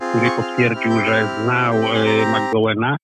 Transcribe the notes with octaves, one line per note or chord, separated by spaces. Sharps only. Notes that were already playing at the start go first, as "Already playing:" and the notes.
Already playing: C4 F4 G#4
C#6
F6
F6
C4 E4 G4 F6
G6
F6
C4 G4 G5
G5
G#5
A#5
A#5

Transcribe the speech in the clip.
który potwierdził, że znał McGowena